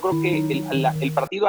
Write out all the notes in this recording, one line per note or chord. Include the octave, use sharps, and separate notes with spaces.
D#3 E4
F#3 D#4
F#3
D#3
D#3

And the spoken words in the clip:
creo que el, el partido